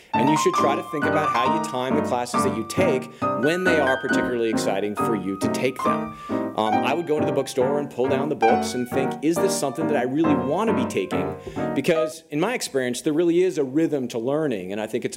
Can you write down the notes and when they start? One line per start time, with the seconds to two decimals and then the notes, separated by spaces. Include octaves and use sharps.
0.14 D3 A3 D#4 A5
0.27 A#5
0.36 C6
0.54 D6
0.58 A2 G3 D4 C6
1.02 G2 D#3 G3 D4 F#6
1.13 D#6
1.24 D6
1.35 C6
1.45 D#3 A3 D#4 A#5
1.90 G2 F#3 A3 D#4
2.34 G2 D3 A3 D6
2.77 C3 D#3 F#3 A#3 D#4
3.22 C3 G3 D4 D#6
3.43 F#6
3.66 F#2 F#3 C4 D#4 F#6
3.87 G6
4.09 A2 F#3 C4 D#4 F#6
4.53 D#3 F#3 C4
4.97 D3 G3 A#3 D#6
5.41 C3 F#3 A3 D#4
5.79 C6
5.85 D#3 A3 D#4 D6
6.29 A2 G3 C4 D#4
6.66 F#5
6.72 A#2 G3 C4 D#4 G5
7.17 C3 D#3 G3 D4
7.60 D3 G3 A#3 D4
8.04 C3 G3 A#3
8.42 G5
8.48 F#2 F#3 A3 F#5
8.92 D#3 F#3 A#3
9.36 D#3 G3 A#3 D4 D5
9.80 A2 G3 A#3 D4
10.24 F#2 D3 F#3 A#3 C5
10.67 G2 F#3 A3 D#4
11.12 F#2 D3 G3
11.56 D3 F#3 A#3 D#4
11.95 D#5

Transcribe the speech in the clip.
And you should try to think about how you time the classes that you take when they are particularly exciting for you to take them. Um, I would go into the bookstore and pull down the books and think, is this something that I really want to be taking? Because in my experience, there really is a rhythm to learning, and I think it's